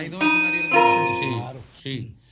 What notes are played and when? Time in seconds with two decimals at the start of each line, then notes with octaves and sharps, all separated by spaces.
0.21 D#4 D#7
0.71 C4 F4 A#4